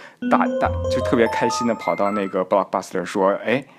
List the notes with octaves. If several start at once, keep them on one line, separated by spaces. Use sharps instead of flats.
B3
C5
F2
C5
D#5
A5
D#6
C7
E6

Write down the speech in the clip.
大大就特别开心的跑到那个 Blockbuster 说：“哎，